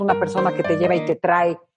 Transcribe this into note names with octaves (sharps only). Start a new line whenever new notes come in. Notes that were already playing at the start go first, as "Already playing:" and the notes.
G2 A#4
D#3 A#3 D4 C5
G2 D5
D#5
D#3 A#3 D4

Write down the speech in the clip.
una persona que te lleva y te trae,